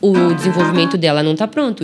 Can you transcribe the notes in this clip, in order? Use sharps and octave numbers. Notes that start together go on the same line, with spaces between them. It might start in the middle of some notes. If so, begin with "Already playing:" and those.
G3 B3 C#4 E4
F3
D3 A3 A4
G3 G#3 D#4 F4
E3 C#4